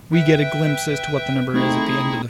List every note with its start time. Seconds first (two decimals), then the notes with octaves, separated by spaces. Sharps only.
0.12 B4 E5 G5
1.54 A3 C4 D#4 E4 G#4 C#6